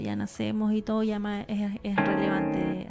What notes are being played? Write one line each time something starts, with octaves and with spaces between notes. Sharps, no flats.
D#3 A3 C4 C#4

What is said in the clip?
ya nacemos y todo ya es relevante